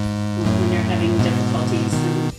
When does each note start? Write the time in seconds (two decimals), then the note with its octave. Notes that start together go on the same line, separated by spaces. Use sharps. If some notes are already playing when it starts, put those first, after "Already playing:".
Already playing: G#2
0.45 F#2 A2
1.19 G#2 B2
1.92 B2 D#3